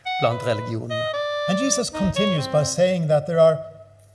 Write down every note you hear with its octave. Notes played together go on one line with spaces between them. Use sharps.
F#5
B4
D#5
D5
D#4
C#5
C4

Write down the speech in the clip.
blant religionene. And Jesus continues by saying that there are